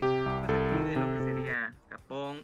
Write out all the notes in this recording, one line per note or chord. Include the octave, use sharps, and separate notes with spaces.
C3 G4
C2
C2 A4
D#3
C3
C3